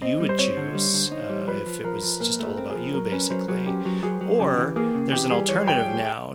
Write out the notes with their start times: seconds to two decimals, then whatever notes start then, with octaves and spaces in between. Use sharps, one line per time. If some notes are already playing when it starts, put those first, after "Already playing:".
0.02 C4 D#5
0.20 G3
0.29 C5
0.39 C4 C#5
0.57 D3
0.75 G3
0.94 D3
1.12 D#4
1.29 G3
1.48 F3 B4
1.66 F3
1.84 F3 A#4
2.03 F3
2.20 A#2 A#4
2.40 A3
2.45 G#4
2.58 C4
2.70 G#4
2.76 F3
2.93 F#3 A#4
3.12 C#4 B4
3.30 F#3 C5
3.48 F#3 G#4
3.66 C#4 G4
3.85 F#3
4.03 F#3 G#4
4.21 F#3
4.39 C#3 G4
4.57 E3
4.76 A#3 G#4
4.95 C#3
5.12 E3 G4
5.30 G3 G#4
5.49 E3 C#5
5.67 G3 G5
5.85 F3